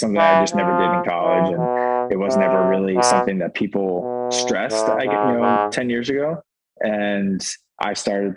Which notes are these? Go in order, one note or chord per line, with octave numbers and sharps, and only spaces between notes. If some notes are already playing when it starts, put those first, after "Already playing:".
E3
F3
E3
B2
C3
B2
B2
A2
G#2
G#2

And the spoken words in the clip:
something i just never did in college. And it was never really something that people stressed i get you know 10 years ago and I started